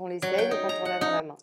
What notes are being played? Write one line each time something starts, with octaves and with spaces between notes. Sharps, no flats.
F#3
G5
D#4
A#5
F#5
D#4